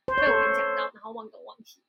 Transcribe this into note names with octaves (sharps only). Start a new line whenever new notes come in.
C5
C#5
A4